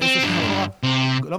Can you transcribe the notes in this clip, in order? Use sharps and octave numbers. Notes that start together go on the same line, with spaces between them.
C4
G2 D3
C3